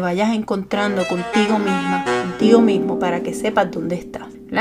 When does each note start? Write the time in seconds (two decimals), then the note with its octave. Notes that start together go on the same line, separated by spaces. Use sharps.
0.75 B2
0.98 E5
1.16 A#3
1.31 G#3
1.47 D#2
1.66 C#4
2.05 B2
2.40 G#3 A#3 B3 C#4 D#4 G4